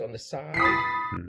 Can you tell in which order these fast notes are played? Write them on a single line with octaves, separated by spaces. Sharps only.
C7 B6 D#6 B5 A6